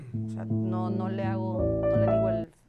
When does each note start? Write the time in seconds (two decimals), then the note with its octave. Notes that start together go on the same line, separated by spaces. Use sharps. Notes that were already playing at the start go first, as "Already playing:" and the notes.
0.13 A2
0.50 A2
0.86 G3
1.23 A2
1.54 C#5
1.59 A1 D5
1.83 D5
1.95 A2
2.08 E5